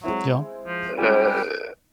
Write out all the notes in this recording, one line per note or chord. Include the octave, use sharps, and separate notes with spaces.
F#3 G#3 C4 E4
F3
G3 G#3 C#4 F4 G#4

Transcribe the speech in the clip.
Ja. Eh,